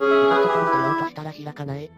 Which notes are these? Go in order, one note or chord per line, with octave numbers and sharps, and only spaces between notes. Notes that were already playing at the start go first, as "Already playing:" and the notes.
Already playing: C#4 G#4
E5
B4
G4
E4
E5